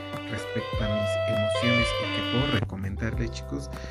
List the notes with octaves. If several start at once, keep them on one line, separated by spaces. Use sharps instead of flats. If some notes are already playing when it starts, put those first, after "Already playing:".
Already playing: D4
B4
C5
E5
C5
D5
C5
D4